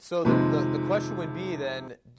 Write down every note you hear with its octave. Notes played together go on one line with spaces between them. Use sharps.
F2 C3 D#3 G#3 C4 B4